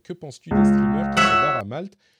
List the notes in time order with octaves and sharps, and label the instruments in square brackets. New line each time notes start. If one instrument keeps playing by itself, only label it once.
[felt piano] C#2
[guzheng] C#5 E5 F#5